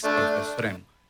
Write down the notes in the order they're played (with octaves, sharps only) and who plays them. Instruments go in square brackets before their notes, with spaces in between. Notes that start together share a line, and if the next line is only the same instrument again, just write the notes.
[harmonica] A3 D4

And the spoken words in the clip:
s profesorem